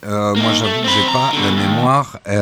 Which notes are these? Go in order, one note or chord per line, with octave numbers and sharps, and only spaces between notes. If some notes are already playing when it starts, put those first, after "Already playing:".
A#3 D#4
A3
C4 B5
D2 A#5
B2 D3
D#2